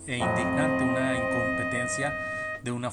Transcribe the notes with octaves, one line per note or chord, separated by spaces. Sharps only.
F2 A2 F#3 C4 D#5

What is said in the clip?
e indignante una incompetencia de una